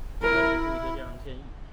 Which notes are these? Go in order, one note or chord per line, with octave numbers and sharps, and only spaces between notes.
E4 A#4